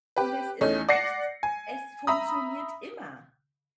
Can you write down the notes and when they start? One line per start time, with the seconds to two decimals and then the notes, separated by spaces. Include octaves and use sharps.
0.17 G4 B4
0.61 E2 A3 C#4 D#4
0.89 D5 F#5 A#6 C7 C#7
1.43 G#5
2.07 E5 A#5 B5 D#6